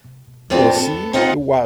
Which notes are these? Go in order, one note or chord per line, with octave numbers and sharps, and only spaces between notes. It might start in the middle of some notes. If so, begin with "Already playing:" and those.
F2 B3 C4 D4
B3 A4
C4 D#4 F4 C5 D#5 F#5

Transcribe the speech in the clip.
Pô, se eu,